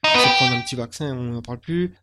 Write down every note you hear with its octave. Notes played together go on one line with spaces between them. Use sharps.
D#4
B3
G4